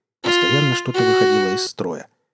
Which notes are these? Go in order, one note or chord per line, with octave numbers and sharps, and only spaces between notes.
F4
F#4